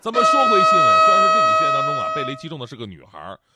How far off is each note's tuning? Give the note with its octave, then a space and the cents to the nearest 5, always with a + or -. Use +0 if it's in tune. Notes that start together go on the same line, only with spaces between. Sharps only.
D#5 +45